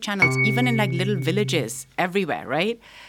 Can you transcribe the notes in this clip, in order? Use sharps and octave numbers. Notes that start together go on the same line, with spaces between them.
C3 C#7